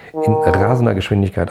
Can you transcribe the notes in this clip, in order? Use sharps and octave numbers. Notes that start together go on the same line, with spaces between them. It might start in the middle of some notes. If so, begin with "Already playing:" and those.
D#3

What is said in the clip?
in rasender Geschwindigkeit